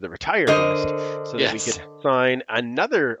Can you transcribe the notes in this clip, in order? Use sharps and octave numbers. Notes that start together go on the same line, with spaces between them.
D3 A#4 C5 D#5